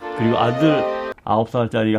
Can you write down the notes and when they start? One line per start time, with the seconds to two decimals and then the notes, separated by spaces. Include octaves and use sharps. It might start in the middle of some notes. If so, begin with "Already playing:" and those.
Already playing: A#3 D4 F4 A4
0.21 D#5
0.60 A3 C4 G4